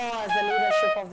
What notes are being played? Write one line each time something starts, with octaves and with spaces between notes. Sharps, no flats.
G#5
F#5
D#5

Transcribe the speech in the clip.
as the leadership of